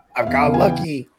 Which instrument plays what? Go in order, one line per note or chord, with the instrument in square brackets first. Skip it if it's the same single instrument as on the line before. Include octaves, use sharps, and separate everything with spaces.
[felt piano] E5
E2 F5
C#3
G#5
E3 G5